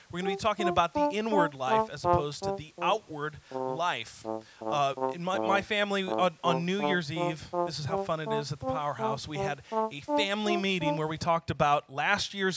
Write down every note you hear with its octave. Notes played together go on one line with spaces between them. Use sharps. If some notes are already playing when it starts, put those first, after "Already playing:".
G4
F4
D4
D4
A3
F3
G3
F3
C3
A2
A2
C3
A2
A2
C3
D3
F3
F3
G3
A3
C4
A3
G3
A3
D4
F4
D4